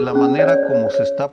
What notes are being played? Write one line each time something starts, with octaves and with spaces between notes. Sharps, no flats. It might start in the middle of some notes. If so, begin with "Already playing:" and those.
Already playing: G#4
C#4
C#5 D5
C#5
C#5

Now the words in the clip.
la manera como se está